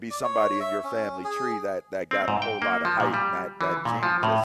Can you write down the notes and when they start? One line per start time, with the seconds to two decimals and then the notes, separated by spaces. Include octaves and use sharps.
0.10 D5
0.24 C#5
0.60 E5
0.84 C#4
1.24 G#4
2.11 C4
2.28 G#2
2.42 G5
2.62 A#3
2.85 F3
3.00 A#2
3.14 G3
3.61 E3
3.85 A#2
4.03 F3
4.23 A2